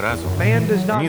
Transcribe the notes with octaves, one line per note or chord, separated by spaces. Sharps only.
E2
F#2
A#2
E3
F#3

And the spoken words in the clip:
разума? Не